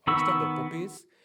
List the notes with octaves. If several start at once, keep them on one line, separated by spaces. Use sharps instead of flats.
D#3 B3 B5 C#6 E6